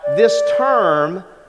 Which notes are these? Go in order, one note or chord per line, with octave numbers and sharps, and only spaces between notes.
D5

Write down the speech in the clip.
this term,